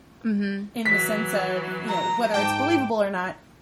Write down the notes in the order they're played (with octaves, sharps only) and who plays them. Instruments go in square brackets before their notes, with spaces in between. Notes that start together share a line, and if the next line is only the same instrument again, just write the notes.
[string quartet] E3 F#3 [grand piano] B6
[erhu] A#5
[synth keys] G#2 G5 D6 [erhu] A5